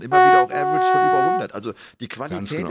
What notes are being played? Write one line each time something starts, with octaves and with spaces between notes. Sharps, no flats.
F#4
F#4